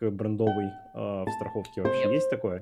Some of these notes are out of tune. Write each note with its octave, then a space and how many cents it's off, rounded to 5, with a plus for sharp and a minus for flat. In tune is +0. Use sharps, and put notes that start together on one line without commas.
G5 -45
A5 +0
C5 +15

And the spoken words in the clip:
брендовый э, в страховке вообще? Нет. Есть такое?